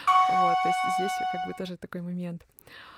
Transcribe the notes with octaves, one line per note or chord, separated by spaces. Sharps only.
F#5 C#6